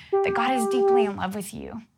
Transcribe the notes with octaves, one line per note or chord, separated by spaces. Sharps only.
G4